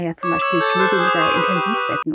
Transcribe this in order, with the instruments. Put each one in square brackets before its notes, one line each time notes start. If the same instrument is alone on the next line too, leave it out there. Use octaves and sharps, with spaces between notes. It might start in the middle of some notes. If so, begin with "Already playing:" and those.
[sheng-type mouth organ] C#5 [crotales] D6
[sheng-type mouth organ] C#5 [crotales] E6
[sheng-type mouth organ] A4 [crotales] G6
[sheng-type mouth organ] C5 [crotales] F#6
[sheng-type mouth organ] G#4 [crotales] D6
[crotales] D#6
[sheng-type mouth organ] C5
[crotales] C#6
[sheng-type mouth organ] B4
G4
B4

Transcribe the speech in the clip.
ja zum Beispiel viel weniger Intensivbetten